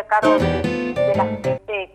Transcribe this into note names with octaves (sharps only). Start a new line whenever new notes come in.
A3 D#4 G4 C5 C#5
E2 B2 E3 B3 G4
A3 B3 F4
C3 D5
G#2 A3
A2 C3